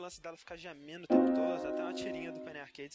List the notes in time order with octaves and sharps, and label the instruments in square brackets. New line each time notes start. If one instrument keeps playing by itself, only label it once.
[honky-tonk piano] C4 D#4 F4 F#4 B4